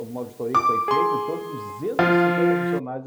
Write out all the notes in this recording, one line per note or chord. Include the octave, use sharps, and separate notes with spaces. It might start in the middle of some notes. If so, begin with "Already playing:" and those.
D6
G#4 C6
F3 F4